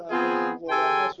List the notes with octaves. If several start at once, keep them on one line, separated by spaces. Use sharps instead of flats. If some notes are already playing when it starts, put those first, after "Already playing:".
F3 B3 C4 F4 G#4
C#3 G4 A4 G5 G#5 C6